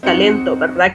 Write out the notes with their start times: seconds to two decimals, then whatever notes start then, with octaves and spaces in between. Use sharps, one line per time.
0.03 C4 D#4 F#4 C#7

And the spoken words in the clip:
talentos, ¿verdad?